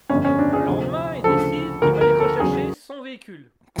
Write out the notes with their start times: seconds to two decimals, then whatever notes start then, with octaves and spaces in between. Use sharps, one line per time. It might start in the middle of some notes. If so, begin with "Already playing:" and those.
0.10 G1 F2 D3 C#4
0.25 C#4
0.39 D4
0.53 G#4
0.67 D2 C3 F3
1.24 D2 C#3 F3 A4
1.82 D2 D3 F3 A#4
2.01 A#4
2.20 A4
2.40 E2 C#3 F#3 G#4